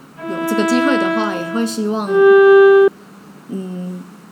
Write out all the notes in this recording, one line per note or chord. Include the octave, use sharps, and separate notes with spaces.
E4
G4